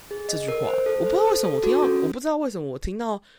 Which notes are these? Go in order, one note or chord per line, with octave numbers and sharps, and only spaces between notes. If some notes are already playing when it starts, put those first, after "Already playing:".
G#4
D#5
A#4
C5
A4
C5
A4
A4
F#4
C#4